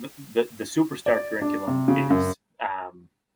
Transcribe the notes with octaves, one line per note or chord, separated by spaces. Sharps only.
D5
D4
C3
C#3
F#2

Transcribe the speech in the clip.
the, the superstar curriculum is um,